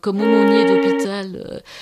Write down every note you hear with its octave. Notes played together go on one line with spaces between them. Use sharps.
C#4 A#4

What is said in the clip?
aumônier d'hôpital,